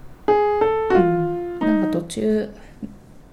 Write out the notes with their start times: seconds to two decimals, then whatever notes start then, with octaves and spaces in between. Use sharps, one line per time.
0.28 G#4
0.61 A4
0.90 F#4
0.95 F4
1.61 D#4